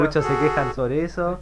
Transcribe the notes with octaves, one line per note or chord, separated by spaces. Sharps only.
F#4 G#4 A4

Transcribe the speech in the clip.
muchos se quejan sobre eso.